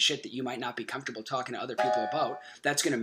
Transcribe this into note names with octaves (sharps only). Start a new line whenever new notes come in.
D5 D#5 F#5 G#5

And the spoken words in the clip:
shit that you might not be comfortable talking to other people about, that's going to